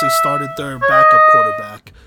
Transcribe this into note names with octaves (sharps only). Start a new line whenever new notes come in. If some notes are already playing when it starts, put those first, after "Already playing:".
Already playing: E5
C#5
D#5